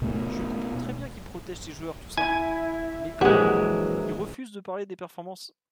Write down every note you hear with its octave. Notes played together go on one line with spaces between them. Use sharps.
B2 A3
E4 G#5
A#1 E3 F#3 G#3 G4 E5 F#5